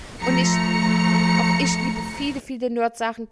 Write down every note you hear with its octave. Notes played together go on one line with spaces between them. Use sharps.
F3 A3 A#5 C#7